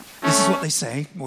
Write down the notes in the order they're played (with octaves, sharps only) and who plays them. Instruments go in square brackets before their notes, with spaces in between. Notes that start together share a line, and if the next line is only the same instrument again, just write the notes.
[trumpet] A3 [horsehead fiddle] C#4